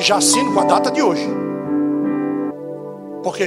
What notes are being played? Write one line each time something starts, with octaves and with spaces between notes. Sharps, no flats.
D3
G3 C4 G4
D3
G3 C4 G4
D3
G3 C4 G4